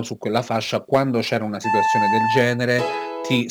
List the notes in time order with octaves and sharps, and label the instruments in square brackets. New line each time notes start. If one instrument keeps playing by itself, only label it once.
[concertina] A5
[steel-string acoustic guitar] E4 G#4 A4 B4 E5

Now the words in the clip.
su quella fascia, quando c'era una situazione del genere, ti